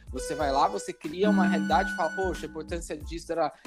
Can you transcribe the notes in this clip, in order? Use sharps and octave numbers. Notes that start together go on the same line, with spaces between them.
B4
G3 D#4 F#6